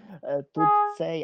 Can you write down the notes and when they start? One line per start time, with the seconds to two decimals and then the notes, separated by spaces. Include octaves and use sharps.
0.59 G#4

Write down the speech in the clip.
е, Тут цей.